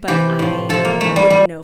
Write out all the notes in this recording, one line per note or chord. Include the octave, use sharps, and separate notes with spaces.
C3 E3 G4
A2 F3
C3 F3 A4
A#3
C3 E3 A3
G3
G3